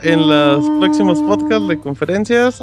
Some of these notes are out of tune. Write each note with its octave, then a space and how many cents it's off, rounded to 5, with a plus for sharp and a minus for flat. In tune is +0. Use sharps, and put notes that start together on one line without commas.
D4 +45